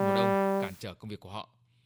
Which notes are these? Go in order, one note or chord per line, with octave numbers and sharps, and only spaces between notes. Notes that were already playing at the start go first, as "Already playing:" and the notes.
Already playing: G3